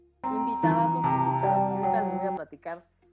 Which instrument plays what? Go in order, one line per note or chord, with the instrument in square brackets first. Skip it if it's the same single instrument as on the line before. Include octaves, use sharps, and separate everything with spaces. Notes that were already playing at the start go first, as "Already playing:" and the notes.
[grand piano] C4 [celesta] A#5
[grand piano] E3 [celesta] A#5
[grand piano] C3 [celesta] A5
[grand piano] G3 [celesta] G5
[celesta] F#5
[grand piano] F#3 [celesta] G5